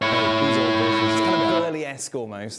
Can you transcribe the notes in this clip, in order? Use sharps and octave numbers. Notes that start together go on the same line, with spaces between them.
E4 C#5